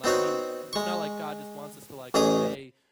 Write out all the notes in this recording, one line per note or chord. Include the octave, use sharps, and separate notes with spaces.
B3 C4 D#4 F#4 C#5
G#3 C#6
A1 C#4 G#4 D#5 A#5 D#6